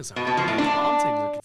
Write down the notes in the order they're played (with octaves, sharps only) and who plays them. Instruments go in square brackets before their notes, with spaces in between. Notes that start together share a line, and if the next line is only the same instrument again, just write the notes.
[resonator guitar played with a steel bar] B2
B2
F3
A2
D4